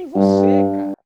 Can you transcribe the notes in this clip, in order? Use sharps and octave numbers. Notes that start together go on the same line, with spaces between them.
G2